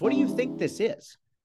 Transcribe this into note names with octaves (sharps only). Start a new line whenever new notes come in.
C3
G2
E2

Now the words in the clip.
What do you think this is?